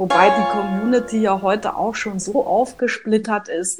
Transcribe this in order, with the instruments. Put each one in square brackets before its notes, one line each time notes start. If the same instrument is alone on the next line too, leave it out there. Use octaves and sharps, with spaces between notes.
[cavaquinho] F4 C#5 F5 G#5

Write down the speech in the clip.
Wobei die Community ja heute auch schon so aufgesplittert ist.